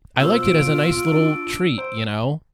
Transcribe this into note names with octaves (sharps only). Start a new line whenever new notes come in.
B2 F4 C5 E6
E6 D7
D4
C5